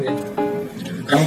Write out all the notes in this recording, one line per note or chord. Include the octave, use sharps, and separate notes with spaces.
G#3 D4 G#4
G#3 D4 G#4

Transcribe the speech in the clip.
nih. Kan